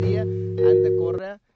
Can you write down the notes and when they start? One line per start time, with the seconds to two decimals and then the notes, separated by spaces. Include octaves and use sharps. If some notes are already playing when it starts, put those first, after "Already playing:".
Already playing: G#2 F3 F#4 A#4
0.58 F#4 A#4